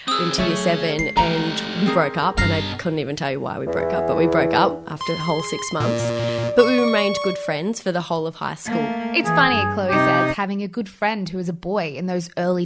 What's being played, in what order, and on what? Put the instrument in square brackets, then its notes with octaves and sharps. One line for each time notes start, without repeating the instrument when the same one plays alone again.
[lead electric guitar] C4 G#4 [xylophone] D#6 E6
[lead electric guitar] C#3 G#4 [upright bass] F#3 [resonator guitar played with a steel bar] A3 C#5 E5
[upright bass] G#3 [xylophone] C7
[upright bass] F3 G#3 [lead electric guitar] A3 G4 [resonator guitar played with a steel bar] A#5
[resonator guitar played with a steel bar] C4 G#4 A#4
[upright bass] G2 C#4 [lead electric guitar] B2 A#5 [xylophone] F6 A#6 C7
[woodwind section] E2 E3
[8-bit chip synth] C6
[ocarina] G#4
[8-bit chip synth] A#2 [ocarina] D5
[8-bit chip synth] C#6
[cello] A3 A#3
[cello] E3 [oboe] G#4
[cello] G2
[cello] C3 D#4 [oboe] G4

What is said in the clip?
into year seven, and we broke up. And I couldn't even tell you why we broke up, but we broke up after a whole six months. But we remained good friends for the whole of high school. It's funny, Chloe says, having a good friend who is a boy in those early